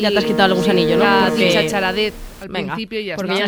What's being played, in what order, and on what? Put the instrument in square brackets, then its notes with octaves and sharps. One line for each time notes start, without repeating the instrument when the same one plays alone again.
[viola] D#3 A#3